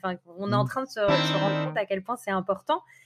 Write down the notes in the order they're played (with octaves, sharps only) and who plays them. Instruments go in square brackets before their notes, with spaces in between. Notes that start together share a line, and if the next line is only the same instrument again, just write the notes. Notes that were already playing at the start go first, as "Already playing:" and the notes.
[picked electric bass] D#3 [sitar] C4 D4 E4